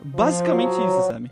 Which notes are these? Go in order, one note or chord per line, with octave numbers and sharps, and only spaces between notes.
F3
F#3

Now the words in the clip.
Basicamente isso, sabe?